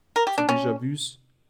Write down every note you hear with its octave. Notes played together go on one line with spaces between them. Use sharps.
A#4
G4
D4
C#4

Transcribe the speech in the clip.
zu Déjà-vus